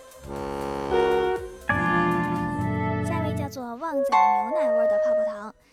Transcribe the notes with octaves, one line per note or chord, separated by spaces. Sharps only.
C#2
F#4 A#4
E1 E2 F3 A#3 D4 F4 D5 G#5
F#2 A#2 D#3 A4 E5
C#5
C5 F#5 A5 C#6
D#5